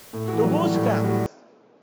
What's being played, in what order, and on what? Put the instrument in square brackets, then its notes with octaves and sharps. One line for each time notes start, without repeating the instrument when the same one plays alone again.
[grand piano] A2
[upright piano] E3 [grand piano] F#4
[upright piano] F#3 [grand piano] G3
[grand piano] G3
A2
A2
[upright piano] G3 [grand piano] F#4